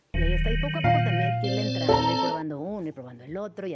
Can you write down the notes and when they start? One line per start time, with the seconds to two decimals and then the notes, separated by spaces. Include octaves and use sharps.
0.14 D#1 D#3 F#3
0.84 A#2 F5
1.44 C4 C5 D5
1.89 A4 A#5